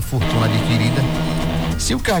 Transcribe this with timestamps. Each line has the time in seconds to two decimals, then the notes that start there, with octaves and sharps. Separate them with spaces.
0.21 E2 D#3